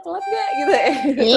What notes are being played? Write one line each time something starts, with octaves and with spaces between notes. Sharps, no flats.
G5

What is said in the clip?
Telat gak? Gitu. Eh, Ih.